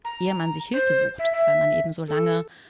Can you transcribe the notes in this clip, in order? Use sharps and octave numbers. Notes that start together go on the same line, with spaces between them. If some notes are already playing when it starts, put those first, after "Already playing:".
A#5
C5
E5
E5
A4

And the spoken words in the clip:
ehe man sich Hilfe sucht, weil man eben so lange